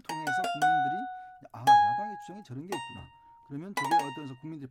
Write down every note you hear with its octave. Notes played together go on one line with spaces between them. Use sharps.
A#5
F#5
F5
F#5
G#5
A#5
B5
A#5
G#5
A#5